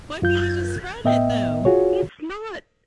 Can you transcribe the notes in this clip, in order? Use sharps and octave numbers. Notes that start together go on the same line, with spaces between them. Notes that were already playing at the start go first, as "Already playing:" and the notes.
F#2 F4 G6
A2 B3 D#5 E5 G5
F4 F#4 G#4 C#5